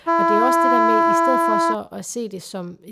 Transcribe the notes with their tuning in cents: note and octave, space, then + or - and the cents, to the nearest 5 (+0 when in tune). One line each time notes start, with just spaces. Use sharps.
E4 +25